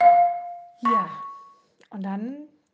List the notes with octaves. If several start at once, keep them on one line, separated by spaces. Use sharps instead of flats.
F5
C#6